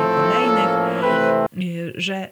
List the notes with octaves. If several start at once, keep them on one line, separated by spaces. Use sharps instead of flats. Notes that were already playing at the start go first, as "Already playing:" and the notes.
Already playing: A2 F3 A3 C4 A4
A2 F3 A#3 C#4
C3 E3 A3 C4 B4